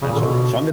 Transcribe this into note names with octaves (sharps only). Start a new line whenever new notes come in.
C#3
A#2
D3
B2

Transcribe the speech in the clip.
Manager. Schauen wir